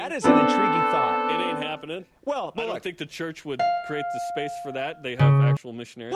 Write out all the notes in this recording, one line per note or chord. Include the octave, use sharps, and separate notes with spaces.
B3 C4 D4 A4
F5
C#3